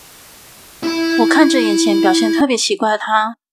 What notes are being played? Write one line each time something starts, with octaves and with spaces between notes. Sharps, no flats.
E4 B5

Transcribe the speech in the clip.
我看着眼前表现特别奇怪的他，